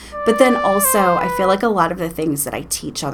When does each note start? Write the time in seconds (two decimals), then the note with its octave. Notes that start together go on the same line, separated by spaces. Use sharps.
0.15 D5
0.85 C5
1.20 B4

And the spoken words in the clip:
But then also, I feel like a lot of the things that I teach on